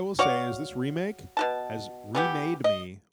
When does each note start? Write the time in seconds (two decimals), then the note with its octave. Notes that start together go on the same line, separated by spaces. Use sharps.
0.19 F#4 C#5 D5 F5
1.37 B2 F#4 A5
2.15 E3 B3 G4
2.64 D#5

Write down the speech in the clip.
will say is this remake has remade me